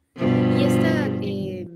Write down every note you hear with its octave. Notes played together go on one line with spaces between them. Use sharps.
G2 B2 F3